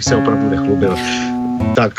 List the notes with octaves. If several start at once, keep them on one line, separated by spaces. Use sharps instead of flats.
C#3
B2
A2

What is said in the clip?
bych se opravdu nechlubil. Tak